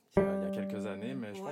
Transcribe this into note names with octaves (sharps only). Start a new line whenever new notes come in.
G3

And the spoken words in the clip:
il y, a, il y a quelques années, mais je Ouais.